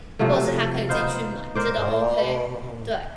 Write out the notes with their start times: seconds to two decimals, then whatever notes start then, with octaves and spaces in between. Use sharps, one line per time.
0.19 C3 F3 F#3 A3
0.89 B3 D#4 C5 F5
1.55 A#4 C5 D5